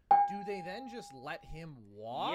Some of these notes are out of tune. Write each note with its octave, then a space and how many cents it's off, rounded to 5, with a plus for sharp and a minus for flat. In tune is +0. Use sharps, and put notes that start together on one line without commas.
G#5 -45